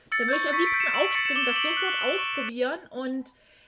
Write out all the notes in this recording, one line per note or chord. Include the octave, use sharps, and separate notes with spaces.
E6 A6 C#7
C#6 G6
A6
C#6 B6
B6 D7
G6
C#7 E7
E6 D7 F#7
B6 D7
C#6 A6 C#7
C#7 E7
D6 E7 G7
D6 D7 F#7
F#6
F#6
C#6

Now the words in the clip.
dann würde ich am liebsten aufspringen, das sofort ausprobieren und